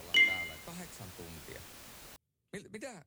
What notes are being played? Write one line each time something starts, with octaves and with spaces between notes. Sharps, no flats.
C7 F#7